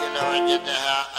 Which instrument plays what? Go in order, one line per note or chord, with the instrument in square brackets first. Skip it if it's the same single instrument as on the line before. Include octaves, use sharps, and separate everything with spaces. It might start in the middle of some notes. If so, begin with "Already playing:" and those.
Already playing: [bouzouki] A3 F4
F3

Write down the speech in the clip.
لوجدها